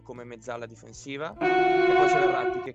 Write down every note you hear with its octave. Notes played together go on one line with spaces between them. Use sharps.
F4 F#4